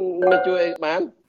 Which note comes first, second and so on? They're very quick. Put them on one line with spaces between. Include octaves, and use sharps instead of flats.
C#5 F#5 C5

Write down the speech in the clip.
នឹងជួយបាន